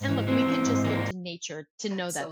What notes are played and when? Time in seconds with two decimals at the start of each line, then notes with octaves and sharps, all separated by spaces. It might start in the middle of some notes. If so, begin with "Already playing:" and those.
Already playing: G#2
0.08 E3
0.27 E3 C4
0.47 E3
0.66 G#2
0.84 E3 A#3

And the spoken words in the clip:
And look, we can just look to nature to know Absolutely.